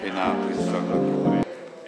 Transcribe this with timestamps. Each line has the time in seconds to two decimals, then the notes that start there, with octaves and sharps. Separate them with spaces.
0.23 G3 A#3 D4
0.57 F3 A3 C#4
0.91 D3 G3 C4 F4
1.25 C#3 F#3 A#3 D#4